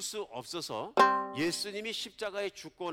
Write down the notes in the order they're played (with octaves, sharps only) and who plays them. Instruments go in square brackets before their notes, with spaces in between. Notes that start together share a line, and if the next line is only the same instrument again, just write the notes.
[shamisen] G3 C4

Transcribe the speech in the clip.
수 없어서 예수님이 십자가에 죽고